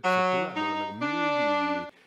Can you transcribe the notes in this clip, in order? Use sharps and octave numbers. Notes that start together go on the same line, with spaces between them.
F#3
D#4
D4